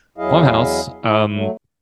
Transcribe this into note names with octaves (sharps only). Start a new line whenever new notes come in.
E2 F#3 E4 G#4 D#5 F5
E4
F#3 A3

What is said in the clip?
blumhouse um